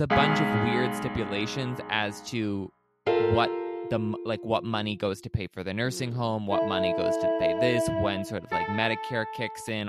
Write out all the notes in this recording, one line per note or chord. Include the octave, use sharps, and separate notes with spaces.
B1 G#3 G#4 F5 G#5 B6
F4 G4 A4 A#4 F5
A3 E4
A4